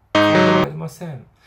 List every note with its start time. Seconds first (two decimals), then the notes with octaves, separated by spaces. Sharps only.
0.15 G#2 D#4
0.35 F#3